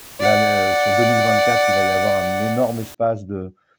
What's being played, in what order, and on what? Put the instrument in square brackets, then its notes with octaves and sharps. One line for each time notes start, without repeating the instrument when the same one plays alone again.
[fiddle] D5 F#5